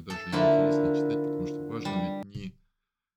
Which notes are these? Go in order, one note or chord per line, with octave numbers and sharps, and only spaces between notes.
A4
D3 F3 A#3 E4
G3